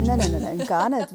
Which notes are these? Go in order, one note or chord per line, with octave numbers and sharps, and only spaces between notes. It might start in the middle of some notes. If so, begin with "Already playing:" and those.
Already playing: D2 C3 G3 C4 G4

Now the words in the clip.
Wir, nein, nein, nein, nein, gar nicht.